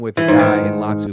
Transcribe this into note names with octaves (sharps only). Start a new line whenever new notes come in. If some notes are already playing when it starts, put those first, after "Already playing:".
E3
G#2
D#3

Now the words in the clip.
with a guy in Latu